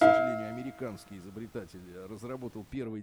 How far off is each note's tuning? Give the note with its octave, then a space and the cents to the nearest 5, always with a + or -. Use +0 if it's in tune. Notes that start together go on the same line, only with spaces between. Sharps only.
E4 -35 F5 +5